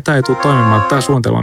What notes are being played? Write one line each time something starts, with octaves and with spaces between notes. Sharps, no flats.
F4 A#4
C4
C#5
D#5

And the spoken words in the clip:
tämä ei tule toimimaan, että tämä suunnitelma,